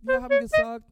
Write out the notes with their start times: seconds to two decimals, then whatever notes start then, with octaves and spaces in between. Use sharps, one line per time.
0.09 C5
0.31 C#5
0.53 D#5